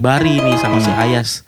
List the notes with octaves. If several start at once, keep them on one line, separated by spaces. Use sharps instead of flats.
E4
D#5
G#4
E4
G#3
E4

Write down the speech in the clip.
Bari nih sama si Ayas,